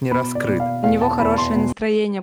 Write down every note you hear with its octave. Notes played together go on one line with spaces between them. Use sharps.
B2 B5
D5
B2
F5
E2 F5
A5
E2 B5
C6
B2